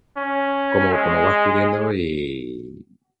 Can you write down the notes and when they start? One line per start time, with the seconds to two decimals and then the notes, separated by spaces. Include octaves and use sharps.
0.17 C#4
0.92 G#3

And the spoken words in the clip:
como, como, vas pudiendo y